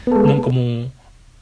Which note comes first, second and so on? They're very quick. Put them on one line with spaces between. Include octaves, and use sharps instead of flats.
B3 A4 G#3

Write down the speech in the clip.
なんかも